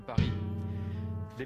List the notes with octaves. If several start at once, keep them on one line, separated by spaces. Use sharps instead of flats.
F#2 A2 D#3 G#3